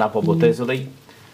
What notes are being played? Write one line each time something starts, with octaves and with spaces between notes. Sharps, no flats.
E3